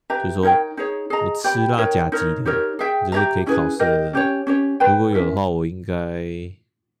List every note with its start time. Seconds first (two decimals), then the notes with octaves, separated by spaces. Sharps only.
0.10 G4 B4 E5 A#5
0.43 D#4 A#4 C#5 G5
0.77 D#4 G#4 C#5
1.10 G#4 D#5 A#5
1.44 G4 C#5 G5 B5
1.77 D#4 A#4 C#5 G5
2.12 D#4 A#4 C#5
2.45 D#4 G4 A#4 C#5
2.79 G#4 C#5 E5 G5
3.12 G4 C#5 E5 A#5
3.46 C#4 E4 G#4 B4
3.79 G4 A#4 D#5
4.13 C#4 G4 C#5
4.47 C#4 G4 C#5
4.80 B4 G5 B5
5.15 C#4 E4 A#4 E5